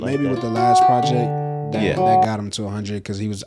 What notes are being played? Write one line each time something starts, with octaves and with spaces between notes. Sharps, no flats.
D5
F4
F#4
G4
D3
G3
F#3